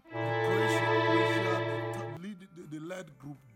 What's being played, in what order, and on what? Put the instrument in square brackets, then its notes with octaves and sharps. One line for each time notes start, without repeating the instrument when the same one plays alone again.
[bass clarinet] A#2 [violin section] E4 A4